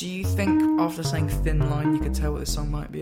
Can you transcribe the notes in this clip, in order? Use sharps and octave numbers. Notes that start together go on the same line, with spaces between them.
F#2
D#4
C#3
G2
G1
C3
D#4
C2
F1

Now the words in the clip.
Do you think after saying Thin Line, you could tell what this song might be